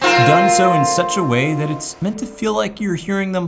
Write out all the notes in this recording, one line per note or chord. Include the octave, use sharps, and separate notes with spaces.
C4 F4 A#4